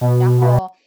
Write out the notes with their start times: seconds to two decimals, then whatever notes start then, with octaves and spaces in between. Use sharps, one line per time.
0.01 B2
0.42 B2